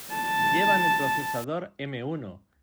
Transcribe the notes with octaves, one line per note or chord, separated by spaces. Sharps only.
A5